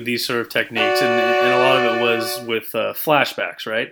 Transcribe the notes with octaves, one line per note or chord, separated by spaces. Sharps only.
F#4 D5